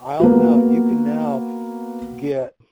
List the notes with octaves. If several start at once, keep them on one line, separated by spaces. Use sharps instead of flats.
A#3 B3 F#4